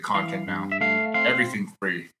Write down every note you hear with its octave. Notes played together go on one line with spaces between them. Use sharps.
E3 F5
G2
E5
A3 F5
C4 F5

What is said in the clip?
content now. Everything's free.